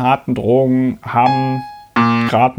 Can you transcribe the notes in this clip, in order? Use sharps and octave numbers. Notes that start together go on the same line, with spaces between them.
G#5
A#2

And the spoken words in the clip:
harten Drogen haben gerade